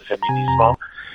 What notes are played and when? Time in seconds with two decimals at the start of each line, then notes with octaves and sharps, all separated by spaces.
0.23 A#5
0.29 C3 G#5
0.48 F2 A#5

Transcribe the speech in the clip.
feminismo,